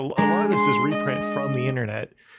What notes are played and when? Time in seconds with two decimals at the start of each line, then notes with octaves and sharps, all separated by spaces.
0.18 G#3 D4 A#5
0.54 C6
0.93 D#5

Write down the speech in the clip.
a, lot of this is reprint from the internet,